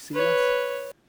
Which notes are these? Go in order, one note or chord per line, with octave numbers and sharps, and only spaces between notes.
B4 C#5